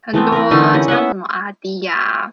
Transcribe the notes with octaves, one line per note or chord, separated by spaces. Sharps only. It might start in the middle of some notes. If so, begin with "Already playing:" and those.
E3 A3 B3 C4
A#4 B4
D3 E3 C4 D#4
G3 C#4 E4 D#5
B3 B4 E5 F#5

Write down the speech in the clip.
很多啊，像什么阿迪呀？